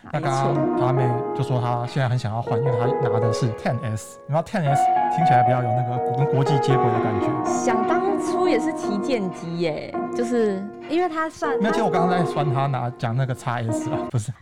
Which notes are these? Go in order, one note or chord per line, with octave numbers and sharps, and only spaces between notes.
F4
F4
D#4
F4
F4
G#4
A#4
B4
G#4
B4
C#5
F5
F#5
G#5
F#5
D#5
A#4
A#4
G#4
F#4
F4
D#4
F4
F#4
F4
D#4
F4
D#4
F4
F4
A#4
G#4
F#4
F4
D#4
F4